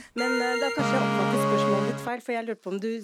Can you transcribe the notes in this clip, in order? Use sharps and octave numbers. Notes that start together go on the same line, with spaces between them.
A#4 F6 C7
C#3 G#3 A#3
C#5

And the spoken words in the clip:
Men uh, da kanskje jeg oppfattet spørsmålet ditt feil, for jeg lurte på om du